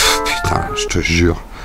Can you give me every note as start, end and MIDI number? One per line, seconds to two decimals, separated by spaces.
0.02 0.27 62
0.02 0.27 69
0.02 0.27 72
0.02 0.27 76
0.02 0.27 83
0.31 0.53 77
0.31 0.53 81
0.53 0.65 41
0.53 0.65 45
0.53 0.65 53
0.53 0.65 74
0.53 0.65 79
0.68 0.85 68